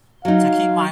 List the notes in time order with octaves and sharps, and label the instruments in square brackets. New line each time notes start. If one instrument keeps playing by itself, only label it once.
[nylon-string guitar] F#3 D#4 [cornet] F5